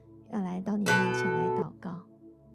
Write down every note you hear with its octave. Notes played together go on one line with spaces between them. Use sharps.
B2 A4